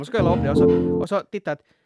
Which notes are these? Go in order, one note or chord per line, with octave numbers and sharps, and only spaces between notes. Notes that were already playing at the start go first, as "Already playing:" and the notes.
F1 D#2 D#3
F2 D3 F3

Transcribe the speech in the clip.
Och så ska jag upp det och så, och så titta att